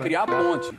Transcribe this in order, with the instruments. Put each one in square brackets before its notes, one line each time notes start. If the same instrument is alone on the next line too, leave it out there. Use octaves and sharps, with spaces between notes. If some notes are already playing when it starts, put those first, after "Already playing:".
[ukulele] F4 B4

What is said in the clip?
criar ponte.